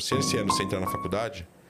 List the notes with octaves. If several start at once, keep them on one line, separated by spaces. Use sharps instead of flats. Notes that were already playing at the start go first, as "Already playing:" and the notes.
G#1 G2 D#3 F#3 C#6
C6
C#6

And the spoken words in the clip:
Se esse ano você entrar na faculdade